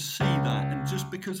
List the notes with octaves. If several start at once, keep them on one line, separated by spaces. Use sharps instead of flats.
C#2